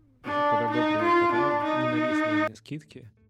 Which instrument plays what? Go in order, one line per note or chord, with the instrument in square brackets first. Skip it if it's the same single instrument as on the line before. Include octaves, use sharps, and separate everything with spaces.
[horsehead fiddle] D4
D#4
F4
D4
D#4